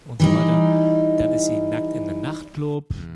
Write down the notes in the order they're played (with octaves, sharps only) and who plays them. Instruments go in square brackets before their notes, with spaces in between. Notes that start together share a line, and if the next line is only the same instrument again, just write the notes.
[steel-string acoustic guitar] E3 G3 D#4